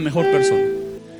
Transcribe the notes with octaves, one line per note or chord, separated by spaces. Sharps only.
G4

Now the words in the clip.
mejor persona?